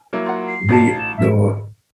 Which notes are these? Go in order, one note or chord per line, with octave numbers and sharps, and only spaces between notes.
F#3 A#3 E4
F4 F#5
C7
A1 D#4 F4 A5
E7
E5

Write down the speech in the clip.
Det blir då